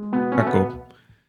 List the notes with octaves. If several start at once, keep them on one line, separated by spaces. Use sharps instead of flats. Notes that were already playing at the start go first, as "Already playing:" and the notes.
Already playing: G#3
B2 B3
B2 C#4
A3
B3